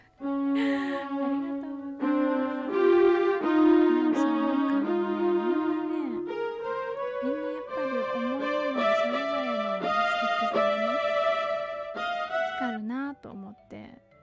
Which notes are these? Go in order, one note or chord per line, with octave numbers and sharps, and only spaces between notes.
C#4
C4 D4
F4 G4
D#4 F4
C#4 D#4
D#4 F4
G#4 A#4
A#4 C5
B4 C#5
C5 D5
C5 D5
D5 E5
D5 E5
D#5 F5
D5 E5
D#5 F5
E5 F#5